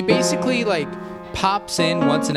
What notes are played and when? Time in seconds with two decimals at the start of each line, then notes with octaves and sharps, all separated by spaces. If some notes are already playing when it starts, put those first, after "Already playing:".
Already playing: F#3
0.10 F3 G#3
1.78 G#3 C4
2.01 A#3 C#4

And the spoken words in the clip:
basically like pops in once an